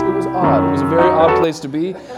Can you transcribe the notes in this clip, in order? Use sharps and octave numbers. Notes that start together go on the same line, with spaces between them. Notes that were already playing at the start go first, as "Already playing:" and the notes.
Already playing: C2 E4 G4
F#2 D#3 F#3
D#4 F#4
B4
F#4 A4